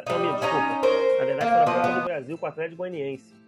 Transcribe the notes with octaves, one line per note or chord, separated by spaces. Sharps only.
G3 D#4
C#4 D#4 A#5
A#4 C5
A#3
F3 B3 D#5
B3